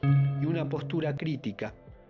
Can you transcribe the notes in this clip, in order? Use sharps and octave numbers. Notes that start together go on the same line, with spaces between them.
C#3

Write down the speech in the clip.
y una postura crítica